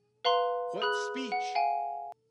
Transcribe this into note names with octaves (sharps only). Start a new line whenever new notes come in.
B4 F5 A#5 C6
G#4 B5 F#6 F#7
F#5
F5 G5 G#5